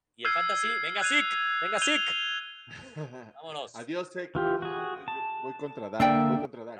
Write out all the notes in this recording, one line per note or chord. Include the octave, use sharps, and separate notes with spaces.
E6 F6 G6 G#6 C7 D#7
F#6 G#6 D#7 F7
G6 D#7 F7 G7
E3 F4 G4
F#4 G#4
A5
D3 A#3 D4 D5 E5 G5